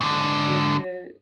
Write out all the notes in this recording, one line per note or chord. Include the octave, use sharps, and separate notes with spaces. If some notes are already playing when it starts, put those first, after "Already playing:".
G#2 D3